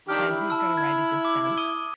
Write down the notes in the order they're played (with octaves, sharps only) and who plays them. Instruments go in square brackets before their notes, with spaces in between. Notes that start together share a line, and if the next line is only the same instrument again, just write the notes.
[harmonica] D#3 D4 G4 [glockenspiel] F6
[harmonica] E4
[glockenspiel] A5 E6
G#6
D6
D#6 D#7 G7